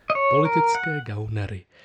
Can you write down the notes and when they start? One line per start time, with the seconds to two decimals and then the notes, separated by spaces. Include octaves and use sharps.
0.10 D#5
0.15 C#5
0.45 A#4
0.75 F#5